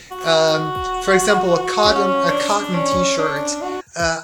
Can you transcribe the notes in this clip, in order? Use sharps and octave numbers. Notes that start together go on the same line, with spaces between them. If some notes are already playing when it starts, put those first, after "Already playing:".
F#4
C#4
D4
C#4
D4
F#4